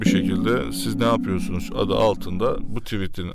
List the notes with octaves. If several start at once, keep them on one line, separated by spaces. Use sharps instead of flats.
F3 F#3 A3 B3 C#4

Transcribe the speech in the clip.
bir şekilde siz ne yapıyorsunuz adı altında bu tweetin